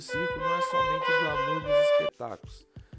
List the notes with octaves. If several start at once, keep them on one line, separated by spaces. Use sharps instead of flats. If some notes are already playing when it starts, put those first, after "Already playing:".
B4
C5
C5
B4
C5
D5